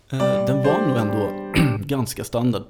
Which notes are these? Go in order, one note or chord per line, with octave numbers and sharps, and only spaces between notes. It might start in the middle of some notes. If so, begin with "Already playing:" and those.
G3 D5
D4 G4 C5
G3
D4 G4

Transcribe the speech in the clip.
Eh, den var nog ändå ganska standard.